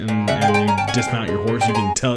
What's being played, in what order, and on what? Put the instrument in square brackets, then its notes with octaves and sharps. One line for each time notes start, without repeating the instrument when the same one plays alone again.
[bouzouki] A#2
C#3 E5 F#5
F5 G5
G#3
G5 A5
C#4 G#5 A#5
G5 A5
C#4 F#5 G#5
F5 G5
B2
G#3
B2
G5 A5
G#3
G#5 A#5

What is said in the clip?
and and you dismount your horse, you can tell